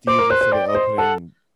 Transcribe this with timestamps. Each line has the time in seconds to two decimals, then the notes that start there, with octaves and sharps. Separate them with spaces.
0.07 C5 D6
0.19 A#4
0.30 C5 F#6
0.41 C5
0.52 D5 G5
0.68 D#5
0.75 C5
0.97 A4 F#5